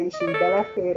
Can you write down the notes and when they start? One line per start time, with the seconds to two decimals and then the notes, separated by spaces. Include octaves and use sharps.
0.13 D#5
0.20 D5
0.27 C#5
0.34 A4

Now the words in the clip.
is így belefér,